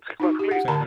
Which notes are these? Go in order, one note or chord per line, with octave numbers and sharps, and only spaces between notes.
D#4 F#4
G4
F#5
D3 A5 A#5